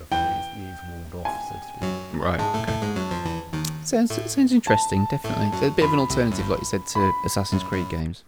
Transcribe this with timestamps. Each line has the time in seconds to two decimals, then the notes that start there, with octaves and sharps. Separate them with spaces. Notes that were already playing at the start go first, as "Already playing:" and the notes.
0.11 E2 E3 G5
1.25 G#5
1.82 F#2 F#3
2.39 G#2 G#3 A5
2.54 A2 A3
2.68 A2 A3
2.82 G#2 G#3
2.96 F#2 F#3
3.11 F2 F3
3.25 E2 E3
3.53 D#2 D#3
4.10 A2 A3
4.67 A5
5.24 A2 A3
5.52 F#2 F#3
5.81 F2 F3 B5
6.10 C2 C3
6.32 F#2
6.38 G1 G2
6.95 B5
7.52 F#2
7.72 F#2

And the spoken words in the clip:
I think it is, it is walled off, so to speak. Right. Okay. Sounds sounds interesting. Definitely a bit of an alternative, like you said, to Assassin's Creed games.